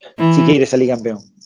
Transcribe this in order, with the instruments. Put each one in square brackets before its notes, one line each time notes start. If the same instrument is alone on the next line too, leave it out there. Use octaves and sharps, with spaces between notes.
[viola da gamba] E3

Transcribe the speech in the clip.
si quiere salir campeón.